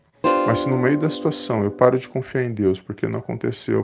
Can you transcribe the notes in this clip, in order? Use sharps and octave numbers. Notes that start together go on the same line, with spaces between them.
B3 D4 F4 G4 C5